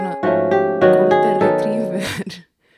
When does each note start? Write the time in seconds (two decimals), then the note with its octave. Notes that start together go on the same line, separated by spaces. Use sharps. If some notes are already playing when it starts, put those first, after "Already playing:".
Already playing: C#4 G#4
0.23 G#2 F3 A3 C#4 F#4
0.51 G4
0.81 D#3 F#3 B3 D#4 F#4
1.11 G#4
1.41 D#3 F#3 B3 D#4 A4